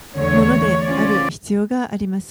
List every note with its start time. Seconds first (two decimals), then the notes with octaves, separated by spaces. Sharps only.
0.16 E2 D3 A3 C#5
0.86 D3 F3 C#4 F4 D5